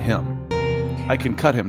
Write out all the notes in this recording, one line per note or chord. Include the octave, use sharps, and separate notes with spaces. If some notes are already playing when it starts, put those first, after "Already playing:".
Already playing: D2 C3 F3
E2 C3 F3 A#4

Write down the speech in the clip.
him. I can cut him.